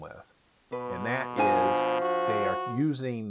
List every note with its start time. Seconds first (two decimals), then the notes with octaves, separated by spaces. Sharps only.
0.72 B2 B4
1.38 F3 D4 G#5
2.02 F#4